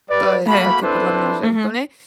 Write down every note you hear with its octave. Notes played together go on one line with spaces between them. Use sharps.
G3 B4 D5
A3 A#3 F#4 B5
C4 D4 E4 A4 B4 C5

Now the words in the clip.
To je Hej. také podľa mňa, že Mhm. úplne.